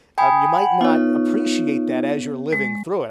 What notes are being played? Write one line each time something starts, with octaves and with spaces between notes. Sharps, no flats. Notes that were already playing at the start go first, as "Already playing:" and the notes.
G5 G#5 B5 D#6
F#5
B3 D#4 F4 C#5
G#3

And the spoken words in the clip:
um, you might not appreciate that as you're living through it.